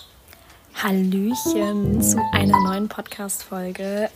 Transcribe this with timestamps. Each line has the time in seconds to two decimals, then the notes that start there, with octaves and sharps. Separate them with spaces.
1.31 A5
1.45 E4
1.61 C6
1.84 D#1
1.97 G#2
2.17 A5
2.32 G1
2.53 B5
2.65 E6